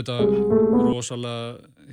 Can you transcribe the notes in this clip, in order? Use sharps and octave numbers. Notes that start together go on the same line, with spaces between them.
C2 G#3
A#2 A3
B3